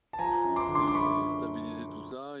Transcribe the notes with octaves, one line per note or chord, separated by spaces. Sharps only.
A5
F3 G#5 A#5
F#2
C6 D6
D3
C6 D6
D6
F#2 B5 C#6